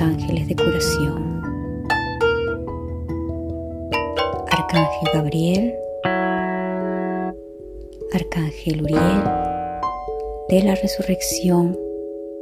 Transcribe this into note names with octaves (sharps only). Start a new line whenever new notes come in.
A#4
A5
A#4
A#4 A5 B5 A#6
A#4 B4 C#5 D5 G5 C6
A5 A#5 C#6 F#6
D5 D#5 F#5 G#5 B5 C6
A#4 D5 G5 D#6
F#3 E4
F2 D#3
C6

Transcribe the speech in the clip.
ángeles de curación. Arcángel Gabriel, Arcángel Uriel, de la resurrección